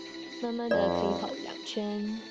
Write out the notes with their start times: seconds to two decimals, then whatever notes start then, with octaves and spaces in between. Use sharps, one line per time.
0.71 F2 D5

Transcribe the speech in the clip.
慢慢的可以跑两圈、